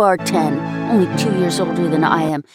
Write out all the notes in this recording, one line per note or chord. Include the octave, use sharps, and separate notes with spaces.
A2 E3 A3 C#4 A5
G#5
D3 F3 A3 C4 G5